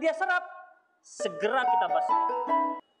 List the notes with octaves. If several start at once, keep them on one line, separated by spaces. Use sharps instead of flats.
D5
F#5 A#5
D5 F#5
E4 A5 B5
B4 A#5
C#4 D#4 E5 B5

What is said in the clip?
dia serap, segera kita basmi.